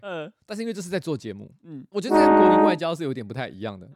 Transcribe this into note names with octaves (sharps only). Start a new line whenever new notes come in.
G#3 D4 D#4 F#4